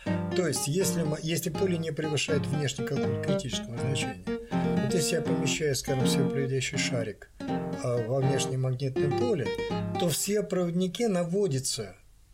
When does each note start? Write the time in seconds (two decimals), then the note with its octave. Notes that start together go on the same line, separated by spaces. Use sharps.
0.06 G2 F3 D#4
0.31 F4
0.56 G#4
0.80 G2 A#4
0.84 F3
1.05 G#4
1.54 G#2 F3 G#4
2.04 G#4
2.28 G#2 F3 C#4
2.53 C4
2.78 A#3
2.96 A#3
3.03 G#2 G#3
3.06 D#3
3.28 G3
3.53 G#3
3.77 G#2 D#3 A#3
4.02 C4
4.27 A#3
4.51 F2 C3 F3 C4
4.64 A#3
4.77 G#3
4.89 A#3
5.25 F2 C3 F3
5.87 C4
5.99 F2 C#3 F3 A#3
6.73 F2 C#3 F3
7.40 C#4
7.48 F2 C3 D#3 C4
7.73 C#4
7.97 D#4
8.21 F2 C3 D#3 G4
8.96 G#2 F3 F4
9.11 G4
9.21 G#4
9.46 A#4
9.58 A#4
9.70 G#2 F3 G#4
9.95 G4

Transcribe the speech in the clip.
То есть, если, если поле не превышает внешне какого-то критического значения, вот если я помещаю, скажем, сверхпроводящий шарик во внешнем магнитном поле, то в сверхпроводнике наводится